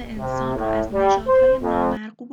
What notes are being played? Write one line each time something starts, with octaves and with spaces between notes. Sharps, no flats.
C3
A2
G3
C5
F2